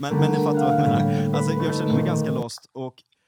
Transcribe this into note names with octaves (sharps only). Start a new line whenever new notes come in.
D3 G3 A3 A#3
F5 F#5
A2 G3
B4
A3 B3 D#4 A4
A#2 D#3